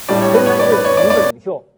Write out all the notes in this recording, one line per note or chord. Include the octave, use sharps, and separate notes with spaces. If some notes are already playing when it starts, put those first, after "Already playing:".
A2 G3 D5
C#5
B4
C#5
D5
B4
C#5
D5
D5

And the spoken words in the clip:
陈蕃是名士领袖。